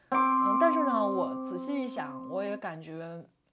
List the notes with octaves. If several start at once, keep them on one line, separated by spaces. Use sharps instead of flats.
C4 D6